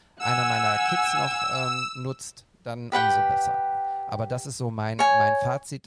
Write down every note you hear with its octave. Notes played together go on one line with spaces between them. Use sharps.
F#5 G#5 E6
G4 B4 F#5 G5
C#5 G#5